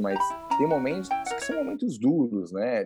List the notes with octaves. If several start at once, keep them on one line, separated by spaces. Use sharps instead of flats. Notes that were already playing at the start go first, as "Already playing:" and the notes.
G4
A#5
B5
E4
C#4 A#5
F#4
C#4
E4 G5
A#4 F#5
C#5
A#4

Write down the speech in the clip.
mas tem momentos que são momentos duros, né?